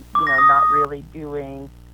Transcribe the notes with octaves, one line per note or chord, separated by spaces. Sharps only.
D6
A#6
D#6